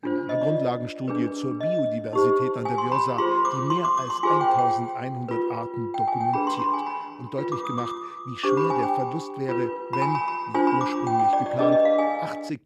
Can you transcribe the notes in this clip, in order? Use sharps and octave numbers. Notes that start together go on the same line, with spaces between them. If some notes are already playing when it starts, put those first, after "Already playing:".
D4 F4 C5
D#5
D5
D4 G#4 B4
D#5
D#4 G4 C5
G#5
C6
B5
F4 G#4 C5 C6
D6
C6
D6
D6
C6
F4 G#4 C5 G#5
G5
G5
F4 B4
G5
G#5
G5
D4 G#4 B4 B5
C6
B5
G#5
B5
F4 B4
D6
D#6
D6
D4 G4 C5 D6
B5
G#5
G5
F4 B4
B5
G#5
B5
B5
D4 F4 C5 G#5
B5
D6
G5
G5
D5
D5
D4 G#4 B4 D#5
D#5
F5
G#5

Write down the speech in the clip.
in einer Grundlagenstudie zur Biodiversität an der Vjosa die mehr als 1100 Arten dokumentiert und deutlich gemacht, wie schwer der Verlust wäre, wenn, wie ursprünglich geplant, 80